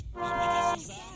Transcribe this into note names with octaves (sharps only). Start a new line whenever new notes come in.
G3 A#3 F4